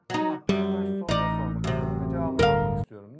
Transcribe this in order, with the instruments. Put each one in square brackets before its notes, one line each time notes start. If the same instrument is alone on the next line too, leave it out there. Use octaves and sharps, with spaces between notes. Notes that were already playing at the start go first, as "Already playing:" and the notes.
[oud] F#3 D#4
[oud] F#2 [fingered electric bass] G3
[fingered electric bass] A1 [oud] D#4 D5
[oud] F#2 C3
[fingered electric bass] D1 G1 G2 [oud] A#4 F5